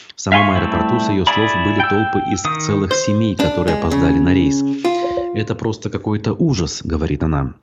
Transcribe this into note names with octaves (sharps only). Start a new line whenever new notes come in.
E5 F5 G#5 C6 C#6
G3 A3 C4 E4
E4 G#4 D5 B5
G5 E6
D#3 D#6
C5
D4
G#3
C#3
F4